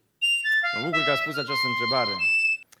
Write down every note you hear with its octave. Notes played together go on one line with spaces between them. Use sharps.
F7
A6
F5
E5
F6
C6
E7